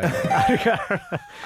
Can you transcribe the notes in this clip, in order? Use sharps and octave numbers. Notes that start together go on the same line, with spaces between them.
C5
D5
D#5
G5